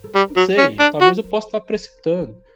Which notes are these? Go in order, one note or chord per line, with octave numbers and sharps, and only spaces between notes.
G3
F#3
C#4
D4
F#4